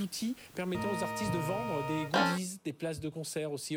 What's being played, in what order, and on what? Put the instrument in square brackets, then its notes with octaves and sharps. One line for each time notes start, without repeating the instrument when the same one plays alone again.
[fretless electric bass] A2 [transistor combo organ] A#4 D#5
[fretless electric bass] A1 B2 D3
[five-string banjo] C4 C#4 A4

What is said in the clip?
outils permettant aux artistes de vendre des goodies, des places de concert aussi.